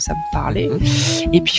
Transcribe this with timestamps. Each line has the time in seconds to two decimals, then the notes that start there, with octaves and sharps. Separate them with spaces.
0.07 E4 F4 G#5
0.33 A1
0.56 A#2 A4
0.80 A2 C3 D4
1.05 E4
1.26 D#3 B3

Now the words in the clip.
ça me parlait. Mhm. Et puis